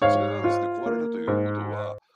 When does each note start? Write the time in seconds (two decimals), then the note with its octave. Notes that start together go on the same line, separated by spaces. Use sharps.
0.02 G#2 C#5 F5
0.44 F4
0.86 A#3
1.28 G#2